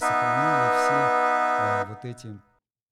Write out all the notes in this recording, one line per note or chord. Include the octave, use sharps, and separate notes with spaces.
B3 D#4 B4 E5